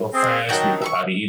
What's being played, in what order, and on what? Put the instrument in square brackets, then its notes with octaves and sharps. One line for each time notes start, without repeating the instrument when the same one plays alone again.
[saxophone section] C4 G#4
[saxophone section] D#3 F#3 [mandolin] F#4 G5 A5
[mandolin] E5 C6 C#6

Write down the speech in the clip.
a Fest di pop hari